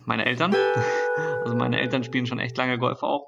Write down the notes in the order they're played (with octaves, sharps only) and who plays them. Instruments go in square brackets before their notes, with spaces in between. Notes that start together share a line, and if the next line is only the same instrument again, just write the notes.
[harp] G4 A4 G#5 [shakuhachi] B4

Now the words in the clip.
Meine Eltern. Also meine Eltern spielen schon echt lange Golf auch.